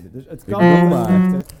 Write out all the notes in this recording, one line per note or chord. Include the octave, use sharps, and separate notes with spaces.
F3
F#3